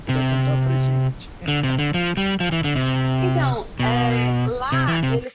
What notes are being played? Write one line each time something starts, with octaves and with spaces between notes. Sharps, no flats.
C3
D3
C3
D3
F3
G3
F3
E3
D3
C3
B2
C3
E3
C3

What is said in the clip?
puder contar pra gente. Então, é, lá eles